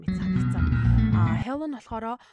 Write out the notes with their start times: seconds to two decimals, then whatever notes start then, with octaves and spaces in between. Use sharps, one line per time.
0.08 F#3
0.22 F#3
0.36 B2
0.57 D2
0.72 A#2
0.84 A#1
0.98 A3
1.13 G#2
1.26 A2